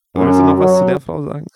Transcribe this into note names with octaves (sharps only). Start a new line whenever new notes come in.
F#2
F#3